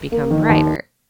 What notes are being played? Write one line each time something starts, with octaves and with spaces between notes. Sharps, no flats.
A#3
D#3
D#2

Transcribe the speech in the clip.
become brighter.